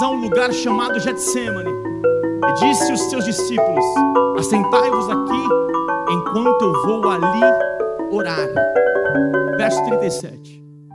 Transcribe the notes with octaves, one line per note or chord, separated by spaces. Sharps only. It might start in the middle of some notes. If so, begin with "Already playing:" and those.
Already playing: A5 C#6
E4
B4
E4
F#4 G5 B5
C#5
F#4
F#4
C#5
F#4
E4
B4
E4
C#5 A5 C#6
G4 F#5 A5
E4 D5 F#5
F#4
C#5
F#4
A4 E5 G5
F#4 F#5 A5
C#4 A5 C#6
B4 B5 D6
G4
D4 G5 B5
B5
B4 A5 C#6
F#4 B5 D6
C#4 C#6 E6
E4 B5 D6
B5 D6
B4
E4
B5 D6
C#5 A5 C#6
A4 B5 D6
D4 C#6 E6
B4 A5 C#6
G4 C#6
B5 D6
D4
F#4 B5 D6
C#5 A5 C#6
F#4 C#5 E5
C#5 D5
A4
E4
C#5
G4 D5
D4 C#5 E5
B4 D5 F#5
C#5
G4 D5
C#5
C#4 D5
F#4 C#5
D5
C#5
E5 G5
F#4
F#5 A5
B4